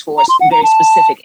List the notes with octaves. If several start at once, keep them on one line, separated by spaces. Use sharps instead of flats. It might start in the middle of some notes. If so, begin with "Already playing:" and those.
A#5
C6
F#5
A#5
A5